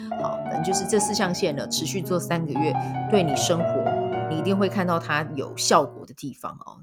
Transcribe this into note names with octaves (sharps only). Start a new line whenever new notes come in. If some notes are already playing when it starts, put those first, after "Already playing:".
Already playing: A3
F5
D3 E5
A#3 F#5
G5
F#5
G3 G5
D3 G#5
D3
A#3
C3
G#3
E3
C3 G#5
G5
C3
F#5
G#3
F5
F#5
A#2 F5
A#3 E5
F#3 F5
A#2 F#5
A#2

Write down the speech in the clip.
好，反正就是这四象限呢，持续做三个月，对你生活你一定会看到它有效果的地方哦。